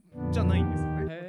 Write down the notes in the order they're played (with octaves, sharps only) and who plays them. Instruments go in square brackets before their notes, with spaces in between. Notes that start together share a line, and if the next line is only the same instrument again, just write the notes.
[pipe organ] F2 A#2 D3 B3 D4
D#2 D#3 G4